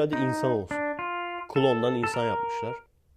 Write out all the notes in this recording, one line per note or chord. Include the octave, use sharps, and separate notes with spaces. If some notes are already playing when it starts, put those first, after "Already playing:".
D#4
D4
F4
A4
A4
A#4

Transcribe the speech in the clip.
hadi insan olsun. Klondan insan yapmışlar.